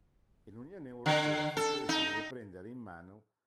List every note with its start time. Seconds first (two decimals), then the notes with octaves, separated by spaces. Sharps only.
1.06 D3
1.57 A4
1.89 D#4